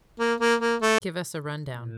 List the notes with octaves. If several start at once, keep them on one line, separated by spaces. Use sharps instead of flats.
A#3
A#3
A#3
A3